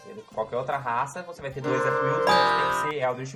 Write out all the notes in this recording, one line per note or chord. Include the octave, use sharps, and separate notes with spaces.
D3 A#4 C5
C3 F3 D5 G#5 B5 D#6 G6